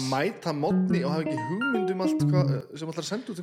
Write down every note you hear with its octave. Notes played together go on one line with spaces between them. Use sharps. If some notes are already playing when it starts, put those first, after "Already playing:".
F#3
F3
D#4
A#5
F6
F#4
D#4
D3
C#3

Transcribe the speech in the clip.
Að mæta mótni og hafa ekki hugmynd um allt hva, sem allar að senda út